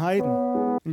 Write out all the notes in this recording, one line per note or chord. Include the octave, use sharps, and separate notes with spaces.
B3 C#5
G#3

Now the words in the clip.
Heiden in